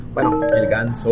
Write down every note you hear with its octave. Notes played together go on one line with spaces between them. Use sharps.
D#4
A#4
D5
C#5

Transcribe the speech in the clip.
Bueno, El ganso.